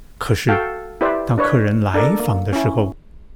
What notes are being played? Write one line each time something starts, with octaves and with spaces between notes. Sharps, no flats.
F#4 A4 F5 G5
E4 G4 B4 C5 D5 E5
D4 B4 C#5
D4 A4 A#4 D5
A#3
C#4 E4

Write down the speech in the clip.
可是当客人来访的时候，